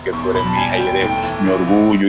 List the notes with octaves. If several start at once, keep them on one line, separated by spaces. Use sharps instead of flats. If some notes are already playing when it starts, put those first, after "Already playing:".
Already playing: E1
E2 C#6
C6
B2 B5
A5
G3 G#5
E1 G5
A2 G5
E3
A1
A1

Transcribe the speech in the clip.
que tú eres mi hija y eres mi orgullo